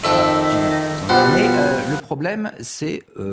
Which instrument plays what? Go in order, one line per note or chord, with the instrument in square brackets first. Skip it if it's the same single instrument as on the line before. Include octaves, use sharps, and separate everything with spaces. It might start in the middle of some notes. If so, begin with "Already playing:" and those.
[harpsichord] F2 A4 G5 [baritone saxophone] D#3 [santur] E5
[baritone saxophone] B2 [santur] F3 G3 F#5 [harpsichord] C5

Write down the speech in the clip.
J'y viens. Mais euh, le problème, c'est